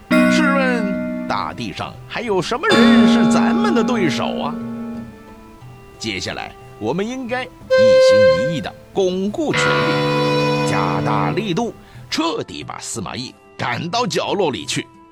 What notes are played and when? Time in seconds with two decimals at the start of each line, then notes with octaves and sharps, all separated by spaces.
0.11 F#3 B3 D#4 D#5 F6 C7
2.70 D#2 G#3 C#4 D6
7.70 C5
9.55 D2 B4